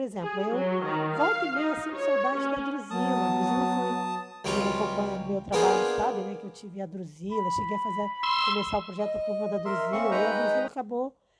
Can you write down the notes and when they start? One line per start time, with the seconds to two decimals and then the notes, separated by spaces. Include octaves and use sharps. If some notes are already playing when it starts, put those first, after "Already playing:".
0.22 G#4
0.51 F#3
0.83 D#3
1.18 F5
1.57 D#4
1.95 C#5
2.36 C#4
2.90 F#3 B3 A5 D#6
4.45 C#2 F#3 G3 C4 F4
5.53 A#3 B3 D4 F4 G#4 C5
7.32 B5
8.23 C6 E6
8.99 D#5
9.65 A#4 E5 C6
9.92 A#3 C4 C#4 E5 C#6
10.11 G#3 D#4 B4 D#5 G5 A#5